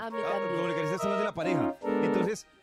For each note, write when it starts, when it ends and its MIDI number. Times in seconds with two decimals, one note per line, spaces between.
0.11 0.94 70
0.11 0.94 73
0.99 1.26 70
0.99 1.26 75
0.99 1.26 76
1.43 1.69 61
1.43 1.69 63
1.43 1.69 65
1.83 2.23 56
1.83 2.23 59
1.83 2.23 62
1.83 2.23 69
1.83 2.23 70